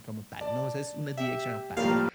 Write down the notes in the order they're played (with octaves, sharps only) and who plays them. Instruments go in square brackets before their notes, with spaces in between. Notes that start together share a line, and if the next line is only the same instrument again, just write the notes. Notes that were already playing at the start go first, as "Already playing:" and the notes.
[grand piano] D5 A5
[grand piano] G4 [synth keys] E5
[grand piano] A2 F3 G3 [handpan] A#3 G4 A#4 [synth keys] F5